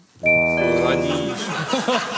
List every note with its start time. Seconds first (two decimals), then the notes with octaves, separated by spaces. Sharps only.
0.23 E2 D#5 D7
0.57 F4 G4 D5